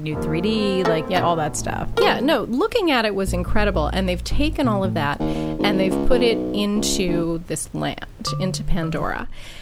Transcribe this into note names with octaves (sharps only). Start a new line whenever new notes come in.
D#2 F3
C4
A#3 A4 E5
B2 D#3 F#3 G3
A1
D#3 G#3 A#4 C5
A#1
A1
G1
A#1
G#1
B2
A2
D#2
D#2
G#1
C#2
F2
B1
C#2
D2
D3
E3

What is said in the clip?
new 3D, like Yep. all that stuff. Yeah, no, looking at it was incredible. And they've taken all of that and they've put it into this land, into Pandora.